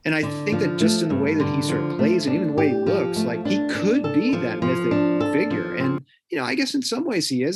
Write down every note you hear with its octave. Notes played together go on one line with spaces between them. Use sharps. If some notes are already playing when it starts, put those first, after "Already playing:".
D3
F3
A3
G2
D3
F3
A3
D4
G4
F3
A3
D4
D4
A4
F3
F3
D4
A4
F3
C4